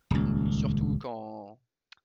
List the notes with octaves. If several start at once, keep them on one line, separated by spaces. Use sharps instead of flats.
D#1 C#2